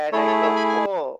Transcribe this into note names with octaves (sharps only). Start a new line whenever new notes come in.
A3 E4 G#4 A4 C#5
A4 C#5
C#5 E5
G#5 B5
G#5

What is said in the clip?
ในโกโก้